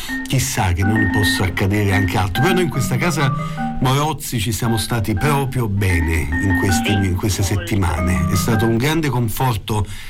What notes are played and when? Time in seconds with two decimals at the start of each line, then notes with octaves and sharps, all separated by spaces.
0.09 C4
0.82 A#3
0.96 C4
1.10 C4
1.23 C4
1.91 C4
2.35 A3
2.46 A#3
2.74 F#3
3.02 F3
3.21 D#3
3.39 F3
3.57 A#3
4.66 A3
5.17 A3
5.21 A#3
5.77 C#4
5.90 C4
6.02 C#4
6.32 C4
6.50 C4
6.69 A#3
6.87 A3
7.98 F#3
8.16 D#3
8.33 F3
8.52 A3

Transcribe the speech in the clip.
chissà che non possa accadere anche altro. Però noi in questa casa Morozzi ci siamo stati proprio bene in, questi, sì, in queste molto. settimane. È stato un grande conforto